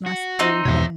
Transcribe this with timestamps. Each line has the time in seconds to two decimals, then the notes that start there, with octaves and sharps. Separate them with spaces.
0.06 F#4
0.39 C4 D#4
0.65 E2 G2 B2 C#5 E5